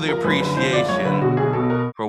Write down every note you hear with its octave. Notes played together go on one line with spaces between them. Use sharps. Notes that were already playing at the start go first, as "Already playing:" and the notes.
Already playing: F3
F#1 A#4
F#2 B4
D3 B4
F3 C5
F#1 D5
F#2 C#5
D3 B4
B2 F#4
B1 G#4
B2 A4
A#4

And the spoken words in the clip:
the appreciation for